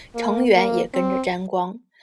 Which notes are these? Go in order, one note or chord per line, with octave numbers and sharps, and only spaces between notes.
A#3
A#3
C4